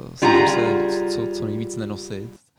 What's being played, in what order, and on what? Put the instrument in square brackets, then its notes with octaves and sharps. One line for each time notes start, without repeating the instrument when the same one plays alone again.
[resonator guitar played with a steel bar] G3 F4 G#4 F#5 A#5